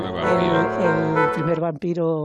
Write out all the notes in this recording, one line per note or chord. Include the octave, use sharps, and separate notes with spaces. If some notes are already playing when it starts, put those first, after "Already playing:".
Already playing: A2 F#3 A3
A4 B4
A#4 C5
A#4 C5
A4 B4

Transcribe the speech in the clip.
De vampiro. El, el primer vampiro